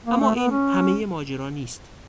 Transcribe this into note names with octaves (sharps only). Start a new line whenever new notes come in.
A#3
A3
B3
C#4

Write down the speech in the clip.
اما این همه ماجرا نیست.